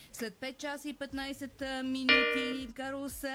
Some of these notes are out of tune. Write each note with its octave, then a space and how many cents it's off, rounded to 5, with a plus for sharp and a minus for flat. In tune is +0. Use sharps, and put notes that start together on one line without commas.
D4 +0 A#4 +20 D#5 -40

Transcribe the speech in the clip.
след 5 часа и 15 минути Карлос